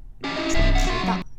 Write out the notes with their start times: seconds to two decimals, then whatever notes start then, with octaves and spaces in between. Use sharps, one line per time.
0.24 C#4 G4
0.36 E4 D#5
0.54 C#4 E5
0.75 E2 F#5
0.87 F#4 C6
1.03 F#3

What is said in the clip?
垂直的，